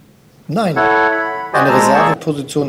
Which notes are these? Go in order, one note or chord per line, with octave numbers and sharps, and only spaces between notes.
E4 A4 C#5 F#5
B5
F#4 G4 C5 D5 D#5 G#5
G#3 C5 A5 A#5 E6
A#3 G#4 D5 C#6 E6